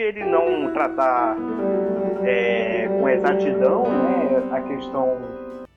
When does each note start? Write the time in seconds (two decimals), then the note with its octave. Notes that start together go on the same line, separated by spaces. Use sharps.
0.21 G4
0.32 F#4
0.46 F#4
0.60 E4
1.17 E4
1.37 B3
1.48 A3
1.58 G3
1.72 F#3
1.86 A3
1.96 G3
2.05 F#3
2.16 G3
2.42 G3
2.56 A3
2.71 F#3
2.85 G3
2.98 A3
3.12 F#3
3.23 F#3
3.27 G3
3.44 A3
3.54 G3
3.69 F#3
3.79 G3
3.85 B3
3.90 C4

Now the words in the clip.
ele não tratar é, com exatidão né, a questão